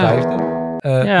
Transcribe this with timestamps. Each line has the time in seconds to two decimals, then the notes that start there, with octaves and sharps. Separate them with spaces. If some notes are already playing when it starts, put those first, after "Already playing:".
Already playing: D#3
0.09 E2
0.39 E2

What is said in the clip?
vijfde. Eh.